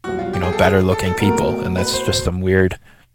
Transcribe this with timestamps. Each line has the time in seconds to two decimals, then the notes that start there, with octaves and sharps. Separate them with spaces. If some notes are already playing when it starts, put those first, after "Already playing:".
0.04 B1 B2 G3 F#4
0.19 F4
0.33 G4
0.43 G#4
0.52 A4
0.62 G#4
0.92 A4
1.06 A4
1.20 B2 F#3 A3 A#4
1.78 B4
1.93 C5
2.08 C5